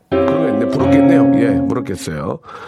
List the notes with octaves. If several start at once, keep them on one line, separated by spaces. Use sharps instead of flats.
C4 E4 F4 G4 C5 C#5
C3 A#3 C#4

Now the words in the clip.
그런 거 있네. 부럽겠네요. 예, 부럽겠어요.